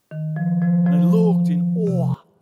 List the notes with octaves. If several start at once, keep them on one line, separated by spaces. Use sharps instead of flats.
D#3
F3
F3
F3
C3